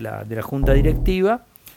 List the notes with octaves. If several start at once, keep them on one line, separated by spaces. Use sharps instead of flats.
E1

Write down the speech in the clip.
la, de la junta directiva.